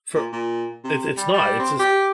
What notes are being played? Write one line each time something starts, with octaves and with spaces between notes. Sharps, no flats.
A#2
A#2
C3
G3
G3
C4
G4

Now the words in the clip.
for it's it's not. It's just